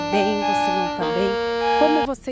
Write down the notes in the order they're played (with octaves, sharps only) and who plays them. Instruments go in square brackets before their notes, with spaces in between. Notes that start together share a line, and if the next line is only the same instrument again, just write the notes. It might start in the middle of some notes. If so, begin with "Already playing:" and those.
Already playing: [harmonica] D4
[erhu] G5
G#5
[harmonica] D#3 A#3
[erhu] G#5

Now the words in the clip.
bem? Você não tá bem? Como você